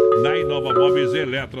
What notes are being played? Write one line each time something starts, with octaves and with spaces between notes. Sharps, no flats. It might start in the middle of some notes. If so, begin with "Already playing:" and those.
Already playing: F#4 A4 C#5 D#6
D#6
E6
F#4 C#5 D#6